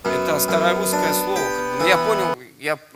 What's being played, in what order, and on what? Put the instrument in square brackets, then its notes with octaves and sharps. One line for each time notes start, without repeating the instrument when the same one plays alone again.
[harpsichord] F#2 [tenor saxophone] B3
[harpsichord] F#2
D4
G4
E3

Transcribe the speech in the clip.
Это старорусское слово, как бы. Но я понял, я